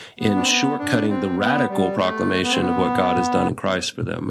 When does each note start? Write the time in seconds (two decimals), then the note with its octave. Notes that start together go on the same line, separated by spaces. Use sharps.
0.20 B3
0.35 D4
0.42 C4
0.49 B3
0.79 D4
1.09 C4
1.39 B3
1.69 G3
1.99 A3
2.43 B3
2.51 C4
2.60 B3